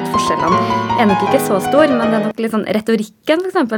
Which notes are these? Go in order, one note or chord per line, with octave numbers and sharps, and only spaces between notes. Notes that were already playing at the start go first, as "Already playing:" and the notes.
Already playing: E3 G3 B3 A#5
C6
C6
B5
C#6
A2 F#3 A#3 C6
B5
A#5
G#5
D#3 G#3 B3 G5
F#5
D5
D#5
E3 A3 D4 D#5